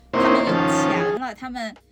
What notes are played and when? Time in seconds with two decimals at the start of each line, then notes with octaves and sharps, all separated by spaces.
0.14 A#3 C4 D#4 E4 C5 C#5
0.47 D#3 F3 C#4 A5
0.93 G#4